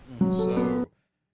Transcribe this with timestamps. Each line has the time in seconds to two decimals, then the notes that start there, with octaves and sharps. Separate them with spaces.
0.21 F#3
0.39 A4
0.57 B3